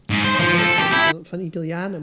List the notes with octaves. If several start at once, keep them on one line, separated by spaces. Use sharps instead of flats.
G#2
C5
F3
A4
G4
E4